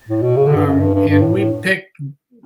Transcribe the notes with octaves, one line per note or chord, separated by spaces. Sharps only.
A2
B2
C#3
D3
G2
F#2
G2
G2
G2
A2
A2